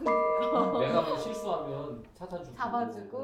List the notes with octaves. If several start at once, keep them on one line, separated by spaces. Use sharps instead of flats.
A#4 D#5 B5 D6 C7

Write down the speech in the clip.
내가 뭐 실수하면 찾아주고 잡아주고.